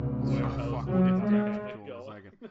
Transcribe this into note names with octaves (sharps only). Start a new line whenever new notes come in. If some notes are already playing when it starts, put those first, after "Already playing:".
Already playing: C#2 B2
C#3
F#3
G#3